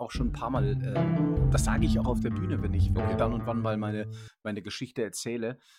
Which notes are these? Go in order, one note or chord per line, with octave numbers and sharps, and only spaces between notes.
D3
C3
E3
D3
C3
A2
A2
A2
G2
F2
G2
A2
B2
A2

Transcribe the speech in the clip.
auch schon ein paar Mal, ähm, das sage ich auch auf der Bühne, wenn ich, wenn okay. ich dann und wann mal meine, meine Geschichte erzähle.